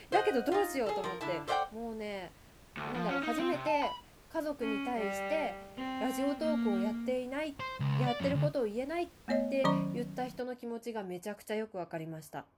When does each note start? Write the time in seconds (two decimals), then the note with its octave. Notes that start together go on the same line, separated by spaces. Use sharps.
0.12 C5 D#5 F#5
0.52 D#4 F4
0.86 G#4 A4
1.04 F3 A#4
1.21 D3 E4 A5
1.48 A4 C5 D5 E5 F#5 G5
2.77 D2
2.96 F3
3.09 C#4
3.23 D#4
3.39 C4
3.53 C3
3.67 A5
3.83 B5
4.61 C#4
4.97 G3
5.77 C4
6.40 A#3
7.60 C5
7.80 C#2
8.06 D5
8.20 F2 C#4
8.35 D2
9.28 A3 B3 C#5 D#5
9.64 D#3 F#3 C#4 D5 A#5 C#6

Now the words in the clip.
だけどどうしようと思って、もうね、なんだろう、初めて家族に対してラジオトークをやっていない、やってることを言えないって言った人の気持ちがめちゃくちゃよくわかりました。